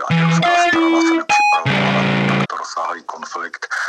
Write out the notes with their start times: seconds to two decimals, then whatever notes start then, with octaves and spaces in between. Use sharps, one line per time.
0.10 E3
0.43 F4 F5
0.73 E4
1.30 G#5
1.66 C#3 G3